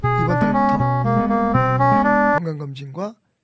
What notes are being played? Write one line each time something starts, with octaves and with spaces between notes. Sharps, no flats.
B2 G#4
D4
G#3 B3
C#4
B2 C#4
A#3
G#3 B3
A#3
B2 C4
C#4
G#3 B3
D4